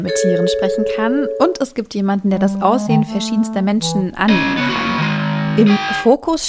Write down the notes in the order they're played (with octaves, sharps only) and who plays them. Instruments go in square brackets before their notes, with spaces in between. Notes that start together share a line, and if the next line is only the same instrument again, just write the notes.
[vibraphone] G#4 A4 C#5
[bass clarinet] G3
G#3
D#3
A3
E3
[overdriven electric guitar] C#4 D#5
C#3 B3
A#3 F#4
D#3 G#3
G#4 G5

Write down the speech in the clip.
mit Tieren sprechen kann. Und es gibt jemanden, der das Aussehen verschiedenster Menschen annehmen kann. Im Fokus